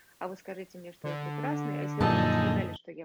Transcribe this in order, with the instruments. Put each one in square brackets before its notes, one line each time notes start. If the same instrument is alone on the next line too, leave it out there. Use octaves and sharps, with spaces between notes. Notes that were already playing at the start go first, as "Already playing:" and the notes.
[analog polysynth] D3
[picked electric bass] F#2 A#2 F3 [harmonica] D#4 G#4 A4 [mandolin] D#5 A5